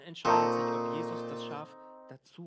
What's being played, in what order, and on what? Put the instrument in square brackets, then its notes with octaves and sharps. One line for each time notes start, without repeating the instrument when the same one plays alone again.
[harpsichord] A#2 [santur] C4 D#4 C#6 [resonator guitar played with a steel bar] A4